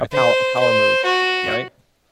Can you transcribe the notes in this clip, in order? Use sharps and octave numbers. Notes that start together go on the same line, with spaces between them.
C5
C5
F#4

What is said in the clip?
I a think power a power move, Yeah. right?